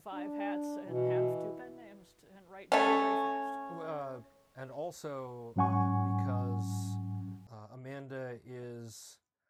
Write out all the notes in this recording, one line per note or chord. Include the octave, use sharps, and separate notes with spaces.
D4
B2 E3
A3 C#4
G#2 F#3 C#4 F#5 G#5 C#6